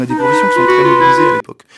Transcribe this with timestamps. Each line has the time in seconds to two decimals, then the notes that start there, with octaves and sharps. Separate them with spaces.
0.10 D#4
0.18 D4 B4
0.31 D#4
0.56 F4
0.68 F#4
0.84 F4
1.01 E4
1.17 F4